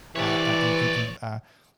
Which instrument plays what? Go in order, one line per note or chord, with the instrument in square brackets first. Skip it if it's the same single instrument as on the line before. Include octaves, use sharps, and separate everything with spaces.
[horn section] C3 E3 [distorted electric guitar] C#5 D5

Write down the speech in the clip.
a,